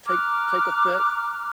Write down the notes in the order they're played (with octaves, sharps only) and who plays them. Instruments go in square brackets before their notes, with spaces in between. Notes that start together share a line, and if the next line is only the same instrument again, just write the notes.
[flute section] A#5 D6 F6 F#6